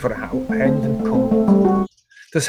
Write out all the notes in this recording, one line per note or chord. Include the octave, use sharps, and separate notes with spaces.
C4
C4
A3
C4
A3
A3
C4
A3
G3
F#4